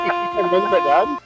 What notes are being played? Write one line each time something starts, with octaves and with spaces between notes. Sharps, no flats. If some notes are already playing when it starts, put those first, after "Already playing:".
Already playing: F4
F4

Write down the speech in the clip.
é grande verdade.